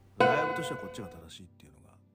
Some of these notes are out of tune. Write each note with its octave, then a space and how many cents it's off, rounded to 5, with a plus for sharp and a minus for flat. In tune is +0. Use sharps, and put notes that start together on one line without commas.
B4 +45 F#5 +0